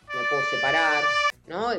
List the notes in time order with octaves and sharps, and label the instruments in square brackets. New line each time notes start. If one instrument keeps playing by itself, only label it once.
[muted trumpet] D5